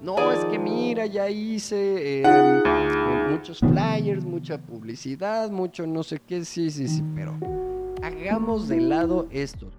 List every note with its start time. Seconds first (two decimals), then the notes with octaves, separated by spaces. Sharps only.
0.17 D#3 F3 G#4 D5
2.24 D#4 F4 G#4 F#5
2.65 D2
3.62 C3 D#3 F3 B3
6.88 D#3
7.42 F#4
8.31 A3
8.71 E4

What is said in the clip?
No, es que mira, ya hice em, eh, muchos flyers, mucha publicidad, mucho no sé qué, sí, sí, sí, pero hagamos de lado esto.